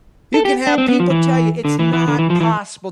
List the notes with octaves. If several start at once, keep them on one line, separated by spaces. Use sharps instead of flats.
A4
G4
D4
C4
B3
F3
E3
D3
E3
E3
D3
E3
F3
E3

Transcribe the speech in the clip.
You can have people tell you it's not possible.